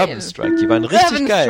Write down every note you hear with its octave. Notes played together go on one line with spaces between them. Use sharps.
E4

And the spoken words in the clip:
Urban Strike, die waren richtig Urban geil.